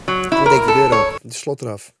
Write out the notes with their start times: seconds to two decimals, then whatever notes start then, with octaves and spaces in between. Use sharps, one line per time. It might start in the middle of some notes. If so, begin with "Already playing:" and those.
0.08 F#3
0.32 E4
0.46 A#4
0.68 A4
0.92 C#5